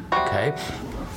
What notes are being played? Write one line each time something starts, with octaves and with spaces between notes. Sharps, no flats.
C3 D#3 G3 F#4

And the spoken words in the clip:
Okay?